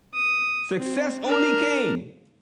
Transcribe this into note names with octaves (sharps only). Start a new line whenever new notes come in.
D#6
C4
D4 A#4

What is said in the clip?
Success only came